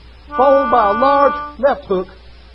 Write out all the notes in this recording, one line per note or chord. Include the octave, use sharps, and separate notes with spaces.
D4